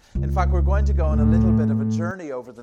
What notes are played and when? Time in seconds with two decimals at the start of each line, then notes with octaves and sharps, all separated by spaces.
0.15 C#2
1.09 A2